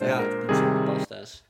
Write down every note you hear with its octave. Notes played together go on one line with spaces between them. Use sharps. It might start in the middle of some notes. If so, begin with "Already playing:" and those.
Already playing: A#2 G#3 D4 C5
A#4
C3 D#3 G3 G#4